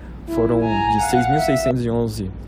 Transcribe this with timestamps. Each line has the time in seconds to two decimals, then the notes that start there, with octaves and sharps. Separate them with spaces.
0.29 E4
0.61 G#5 A#5
1.01 F5 F#5
1.37 E5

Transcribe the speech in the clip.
foram de 6.611